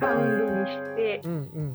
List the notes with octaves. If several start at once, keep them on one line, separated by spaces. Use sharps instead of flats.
C4 G#4 C#5 F5 G5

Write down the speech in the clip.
サウンドにして、うんうんうん。